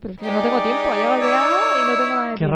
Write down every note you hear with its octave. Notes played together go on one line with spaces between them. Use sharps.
G#3 D#4 G4 D5
E4 C#5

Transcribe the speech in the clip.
Pero es que no tengo tiempo. Ha llegado el verano y no tengo nada de Qué tiempo.